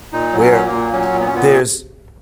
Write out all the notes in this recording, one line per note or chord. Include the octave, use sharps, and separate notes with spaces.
A#2 D#4
F#3
C#4
A#2
A#3
A#2
F#3 C#4
A#2
B3
C#4
A#2 B3